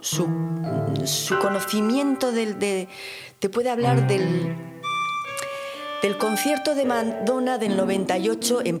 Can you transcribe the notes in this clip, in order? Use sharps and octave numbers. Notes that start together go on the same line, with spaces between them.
D#3 E3
A2 D3 G4 E5 F5
G4 C6 E6 F#6
C3
E3
D6
C#5
D4
G5
G#4 A#4 C#5 D5
A4 E5 G5
A#3 C4 D#4 F4 G#4
E4
A#3 C4